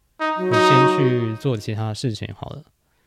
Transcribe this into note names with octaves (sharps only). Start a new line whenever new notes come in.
D#4
F#3
D#4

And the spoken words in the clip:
我先去做其他事情好了。